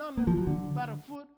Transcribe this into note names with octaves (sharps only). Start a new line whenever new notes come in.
A#3
F3
F#3
D3